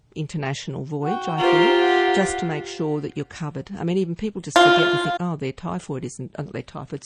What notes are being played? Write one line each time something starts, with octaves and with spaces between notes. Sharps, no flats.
F#4 G5
F4 G4 C5 A#5
F#5
F4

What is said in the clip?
international voyage, I feel, just to make sure that you're covered. I mean, even people just forget and think, oh, their typhoid isn't, uh, their typhoid,